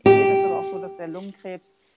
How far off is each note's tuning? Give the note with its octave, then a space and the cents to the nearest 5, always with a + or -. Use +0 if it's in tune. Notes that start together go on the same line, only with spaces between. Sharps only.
G4 -10